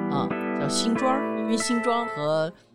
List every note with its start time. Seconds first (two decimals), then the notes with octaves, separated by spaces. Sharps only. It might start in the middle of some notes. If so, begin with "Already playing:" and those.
Already playing: E3 G3 B3 E4
0.31 G3 B3 E4 A4 E5
0.95 A3 E4 B4 D5
1.60 A4 E5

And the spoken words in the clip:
啊、叫新庄，因为新庄和